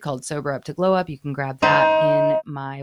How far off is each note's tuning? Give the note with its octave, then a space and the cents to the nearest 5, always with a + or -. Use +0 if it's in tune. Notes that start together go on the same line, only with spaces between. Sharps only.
D#4 +25 C5 +0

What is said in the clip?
called Sober Up to Glow Up. You can grab that in my